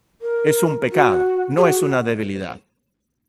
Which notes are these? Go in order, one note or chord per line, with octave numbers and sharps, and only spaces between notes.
A#4
F#4
G#4
F#4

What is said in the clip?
es un pecado no es una debilidad.